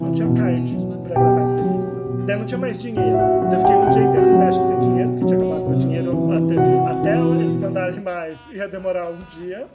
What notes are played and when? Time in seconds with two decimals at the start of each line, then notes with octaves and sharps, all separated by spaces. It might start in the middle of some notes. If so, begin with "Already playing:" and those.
Already playing: C3 E3
0.25 B2
0.72 F#3
1.16 B2 G4 G5
1.62 F#3
2.06 B2
2.51 F#3
2.96 A2 F#4 F#5
3.14 E5
3.20 F#4 F#5
3.41 F#3 F#4 F#5
3.65 G4 G5
3.82 F#5
3.86 C3 G4 G5
4.17 F#4 F#5
4.32 F#3
4.77 B2
5.22 F#3
5.66 C3
6.13 E3
6.57 C3 F#4 F#5
7.03 E3
7.48 B2